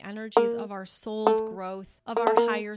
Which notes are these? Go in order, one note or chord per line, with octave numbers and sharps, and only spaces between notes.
A#3
A3
A#3
A3
A#3